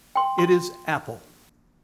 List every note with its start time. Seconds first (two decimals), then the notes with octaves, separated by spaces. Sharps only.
0.15 G5 C6
0.39 C6